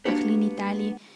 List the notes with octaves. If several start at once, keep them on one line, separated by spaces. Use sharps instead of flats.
A#3 B3 D4 F#4 G4 B4